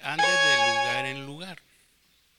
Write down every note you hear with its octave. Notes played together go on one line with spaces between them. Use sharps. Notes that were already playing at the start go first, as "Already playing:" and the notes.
C#5 G#5